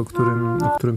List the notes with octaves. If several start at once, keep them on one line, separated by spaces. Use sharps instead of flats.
F4
D4